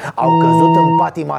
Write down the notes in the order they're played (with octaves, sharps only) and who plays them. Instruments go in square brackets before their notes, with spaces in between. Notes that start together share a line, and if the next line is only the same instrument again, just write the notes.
[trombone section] E3 [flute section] A#5